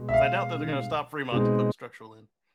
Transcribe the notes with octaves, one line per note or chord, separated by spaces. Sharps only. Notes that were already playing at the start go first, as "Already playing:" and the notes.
Already playing: B2 G#3
E5
F5
B2 G#3 C4 D#4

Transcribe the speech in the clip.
Because I doubt that they're gonna Hmm. stop Fremont to put structural in.